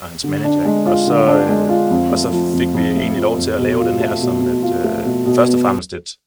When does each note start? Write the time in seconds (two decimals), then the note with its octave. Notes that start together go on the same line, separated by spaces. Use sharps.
0.24 D3
0.44 D4
0.65 G#3
0.86 F4
1.07 D3
1.28 D4
1.49 G#3
1.69 F4
1.90 F2
2.11 A3
2.32 F3
2.53 F2
2.75 F2
2.95 A3
3.16 F3
3.38 F2
3.58 B2
3.79 F4
4.00 A3
4.22 B2
4.41 B2
4.62 F4
4.84 A3
5.05 B2
5.26 B2
5.47 B3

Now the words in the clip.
og hans manager, ikke? Og så, øh, og så fik vi egentlig lov til at lave den her som et, øh, først og fremmest et,